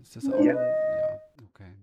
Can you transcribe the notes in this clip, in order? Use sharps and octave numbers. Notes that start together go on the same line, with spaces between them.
C#4
C5
D4
B4
D#5